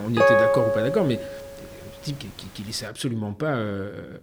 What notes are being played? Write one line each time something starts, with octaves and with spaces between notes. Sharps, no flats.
G#4 C#5